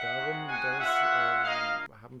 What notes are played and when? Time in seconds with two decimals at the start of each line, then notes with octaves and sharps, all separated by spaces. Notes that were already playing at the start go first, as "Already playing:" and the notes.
Already playing: E5 F#5
0.16 G#3 C4 D#4 F#4
0.47 F#5 G#5
0.79 G#3 C#4 F4 E5 F#5
1.44 A#3 D4 F4 D#5 F5